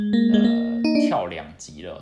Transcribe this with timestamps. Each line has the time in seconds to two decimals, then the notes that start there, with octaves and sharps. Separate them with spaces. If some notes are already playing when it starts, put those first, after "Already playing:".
Already playing: G#3
0.13 A#3
0.34 G#3
0.44 A#3
0.84 D#4
0.95 D4